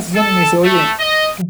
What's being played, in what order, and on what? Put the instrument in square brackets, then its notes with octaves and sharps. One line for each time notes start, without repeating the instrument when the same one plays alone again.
[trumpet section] A4
A3
D#5